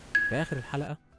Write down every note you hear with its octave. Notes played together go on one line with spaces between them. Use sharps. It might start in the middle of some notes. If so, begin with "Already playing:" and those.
G#6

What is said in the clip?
في آخر الحلقة